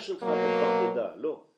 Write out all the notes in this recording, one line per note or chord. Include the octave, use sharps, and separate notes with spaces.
B2 F#3 A#3